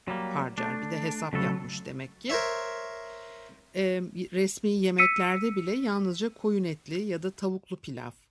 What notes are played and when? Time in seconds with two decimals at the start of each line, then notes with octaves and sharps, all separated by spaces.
0.08 F#3 G3 A#3
0.58 A3 D4
1.33 F2 C#3 F#3 A3 A4
2.30 A#4 C5 C#5 E5
4.98 E6 B6 C#7 D#7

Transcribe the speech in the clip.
harcar. Bir de hesap yapmış demek ki. E, resmi yemeklerde bile yalnızca koyun etli ya da tavuklu pilav